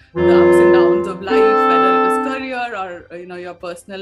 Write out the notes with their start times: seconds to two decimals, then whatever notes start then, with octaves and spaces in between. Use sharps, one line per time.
0.16 F2 E3 F#3 F4
1.29 C4 D4 A4